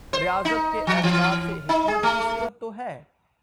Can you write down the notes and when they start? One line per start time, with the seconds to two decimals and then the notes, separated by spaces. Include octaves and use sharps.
0.13 C5
0.45 D#4
0.87 F3
1.03 E3
1.69 D#4
1.88 G#4
2.03 A3